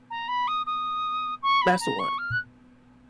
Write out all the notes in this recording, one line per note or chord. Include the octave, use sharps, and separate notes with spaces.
A#5
B5
D#6
D#6
C#6
B5
A#5
C#6
F6
F#6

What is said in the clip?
That's the one.